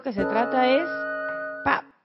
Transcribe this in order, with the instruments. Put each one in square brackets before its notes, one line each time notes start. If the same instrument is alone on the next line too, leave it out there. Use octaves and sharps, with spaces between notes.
[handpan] C#4 A4 B4 [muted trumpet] D#5 [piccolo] F#6